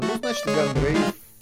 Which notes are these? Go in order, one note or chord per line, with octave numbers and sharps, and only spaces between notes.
A3 F#4
D5
G#3 G#4 C#5
G1 D3
G3 G#3 F4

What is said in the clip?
Ну, значит, Gungrave,